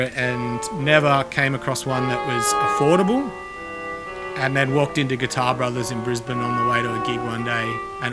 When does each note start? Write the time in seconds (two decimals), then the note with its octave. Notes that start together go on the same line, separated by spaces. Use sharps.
0.22 F#2 D3 F#3 A4
0.77 A#2 F3
1.32 A#2 F3
1.87 B2 F#3 G#4
2.42 G2 D#3 F#3
2.96 B2 F#3 G4
3.51 G2 E3
4.06 B2 F#3
4.61 G2 E3
5.16 G#2 D#3 F#3
5.71 A#2 F#3
6.26 G#2 D#3 F#3 F#4
6.81 G2 D#3 F#3
7.36 A#2 F3 G4